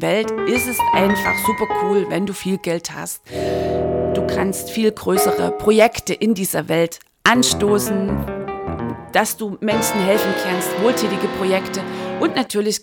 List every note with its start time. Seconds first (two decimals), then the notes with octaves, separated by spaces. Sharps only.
0.24 A3
0.38 G4
0.56 D7
0.79 A#5
0.93 C2
1.10 A#6
1.25 C7
1.44 B5
1.70 G#4
3.28 E2 G2 B2
5.15 D#4 G#4 F5 F#5
7.35 C3
7.51 E2
7.68 B2
7.86 A3
8.08 C#2
8.28 G3
8.48 G4
8.67 E2
8.79 A#2
9.71 D#2 A#3 D4 A4 A#4 C5 E5 A5
10.14 D#4 F4 G#4 A#4 C#5 D#5
10.51 F#3 A3 E4 F#4 F#5
10.88 E3 B3 C4
11.93 C#5 D#5 G5